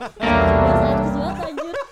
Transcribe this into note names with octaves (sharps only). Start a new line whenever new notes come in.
B1 E2 G2 C3 F#3 A3 A#3 D4